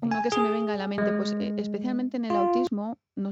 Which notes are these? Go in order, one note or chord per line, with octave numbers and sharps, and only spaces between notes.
G#5
G#4
G#3
F4